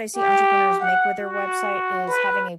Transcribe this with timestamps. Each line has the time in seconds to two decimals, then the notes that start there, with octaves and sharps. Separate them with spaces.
0.15 G4
0.80 F#5
1.20 F#4
2.07 B4